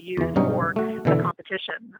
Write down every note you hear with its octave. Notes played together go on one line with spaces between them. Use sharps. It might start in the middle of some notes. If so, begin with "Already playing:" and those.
E2 E3
G2 B2 F#3 G3 C#4 D#4
A3 F#4
B2 D3 E3 A4